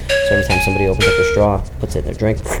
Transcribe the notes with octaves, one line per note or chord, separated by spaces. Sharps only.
C#5
G#5
A#4